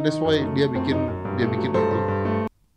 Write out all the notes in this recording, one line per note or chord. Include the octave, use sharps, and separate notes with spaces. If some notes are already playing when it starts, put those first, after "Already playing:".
Already playing: D#4
D#3
F#2
A3
A3
F#2 C4
F#2 D#4
F#2
G2
A3
F#3
G2 A4 C5
G2
G2
A3